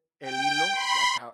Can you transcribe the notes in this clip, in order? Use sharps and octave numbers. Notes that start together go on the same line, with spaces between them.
G5
B5 C6